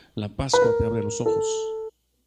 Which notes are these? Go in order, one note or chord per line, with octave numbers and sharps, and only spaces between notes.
B4
A#4
A4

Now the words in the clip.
La Pascua te abre los ojos.